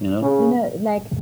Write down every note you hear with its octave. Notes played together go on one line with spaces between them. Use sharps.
C#3